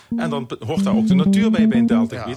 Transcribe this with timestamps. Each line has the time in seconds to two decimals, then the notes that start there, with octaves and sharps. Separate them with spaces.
0.12 A#3
0.77 G3
0.93 A3
1.10 F#3
1.26 G3
1.42 A3
1.58 A3
1.74 A#3
1.91 A#3